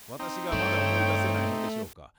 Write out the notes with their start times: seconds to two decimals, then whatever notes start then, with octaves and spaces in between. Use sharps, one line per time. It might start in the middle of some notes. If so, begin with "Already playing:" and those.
0.19 C4 D#4
0.52 G2 A3 C#5 G5